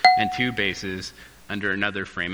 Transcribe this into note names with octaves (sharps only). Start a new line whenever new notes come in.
F#5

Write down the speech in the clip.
and two bases under another frame.